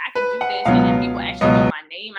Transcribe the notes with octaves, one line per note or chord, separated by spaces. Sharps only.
B4
F#5
C#2 B2 F#3 B3 F5
C#2 B2 F#3 B3 D#5